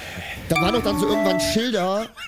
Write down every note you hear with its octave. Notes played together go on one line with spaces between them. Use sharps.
E4 F#5 D6 D7
C#4 D4
E5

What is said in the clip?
Da waren auch dann so irgendwann Schilder,